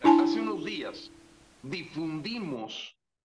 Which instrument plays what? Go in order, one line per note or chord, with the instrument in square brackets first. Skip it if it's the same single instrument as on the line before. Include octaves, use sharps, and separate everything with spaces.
[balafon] D4 E4 G#5 A5